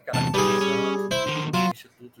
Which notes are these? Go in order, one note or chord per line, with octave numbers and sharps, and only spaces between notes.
E2 C3 A5
G3 B3 D#4 G#4
C#4
E4 C5
D3 D#3
F#3 F4